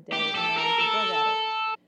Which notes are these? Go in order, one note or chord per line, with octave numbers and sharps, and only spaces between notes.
G4
A4
A#4
A4